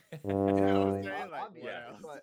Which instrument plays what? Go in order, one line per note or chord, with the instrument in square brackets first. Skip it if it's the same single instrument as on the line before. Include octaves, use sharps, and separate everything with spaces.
[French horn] G2